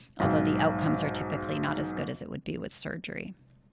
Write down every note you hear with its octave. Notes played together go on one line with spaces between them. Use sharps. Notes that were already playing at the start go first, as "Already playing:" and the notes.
B1 G#2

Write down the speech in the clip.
although the outcomes are typically not as good as it would be with surgery.